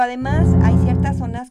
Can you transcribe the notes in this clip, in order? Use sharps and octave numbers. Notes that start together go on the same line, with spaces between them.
B1 F2